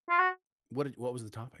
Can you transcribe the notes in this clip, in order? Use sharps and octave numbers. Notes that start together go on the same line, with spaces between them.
F4
F#4